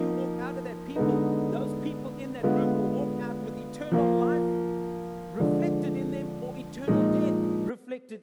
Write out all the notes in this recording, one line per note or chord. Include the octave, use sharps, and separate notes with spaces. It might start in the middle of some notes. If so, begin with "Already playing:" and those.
Already playing: F3 A#3 D#4
D3 G#3 B3 D#4
D3 G#3 B3 F4
F3 A#3 F4
D3 F3 G#3 D4
A#2 F3 G#3 D#4